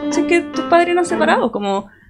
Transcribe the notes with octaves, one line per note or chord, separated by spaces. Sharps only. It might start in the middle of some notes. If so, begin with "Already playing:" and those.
Already playing: D4
D4
C4
A3
A#3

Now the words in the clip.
Si es que tus padres eran separados, como